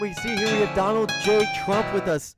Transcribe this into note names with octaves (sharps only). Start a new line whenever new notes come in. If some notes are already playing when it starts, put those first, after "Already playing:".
Already playing: D3 G#5
F#5
G5
G#5
D3 F3 A3 C#4 E4 A5
G#5
G5
G5
B2 F#3 B3 E4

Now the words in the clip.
we see here we have Donald J Trump with us.